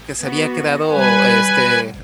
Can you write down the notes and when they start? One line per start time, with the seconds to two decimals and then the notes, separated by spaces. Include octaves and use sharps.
0.24 B3 F#4
0.91 G3 B4 G#5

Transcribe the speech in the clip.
que se había quedado este,